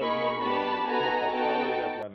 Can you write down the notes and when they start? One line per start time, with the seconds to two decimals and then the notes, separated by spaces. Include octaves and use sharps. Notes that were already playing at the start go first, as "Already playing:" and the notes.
Already playing: A#3 D#4 G#4 B5 C#6
0.38 B3 D4 G4 A5 B5
0.85 B3 D#4 F#4 A4 G#5 A#5
1.32 B3 D#4 F#4 A4 G5 A5